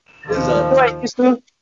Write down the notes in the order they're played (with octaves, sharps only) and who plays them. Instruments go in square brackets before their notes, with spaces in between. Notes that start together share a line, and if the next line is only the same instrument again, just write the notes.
[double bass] D#2 F3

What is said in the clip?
Exato. Então é isso.